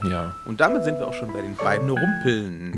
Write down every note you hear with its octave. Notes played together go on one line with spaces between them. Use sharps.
E6
B3 B4 E5
E4 B5
C#3 G3 A4 C#5 D5 C#6
F3 A3 G5 F#6 G#6